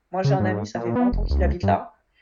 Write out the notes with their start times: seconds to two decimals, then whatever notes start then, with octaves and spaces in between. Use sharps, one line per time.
0.24 C#3
0.40 G#2
0.75 A#2
0.96 B3
1.12 F1
1.30 C#2
1.63 G2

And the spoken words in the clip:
Moi, j'ai un ami, ça fait 20 ans qu'il habite là.